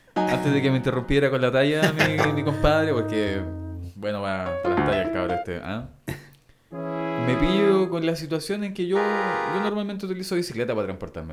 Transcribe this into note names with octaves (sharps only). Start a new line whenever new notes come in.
F#3 D#4 G#5
G#2 F4 C5 D#5 E5
A1 A#2 D#4
F2
C#5
F4
D2
E5
E4
F5
E3 C#4 E4 G#4
F4 G4 G#4 A#4 B4 A#5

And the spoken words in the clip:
antes de que me interrumpiera con la talla mi, mi compadre, porque, bueno, va por las tallas el cabrón este, ¿ah? Me pillo con la situación en que yo, yo normalmente utilizo bicicleta para transportarme.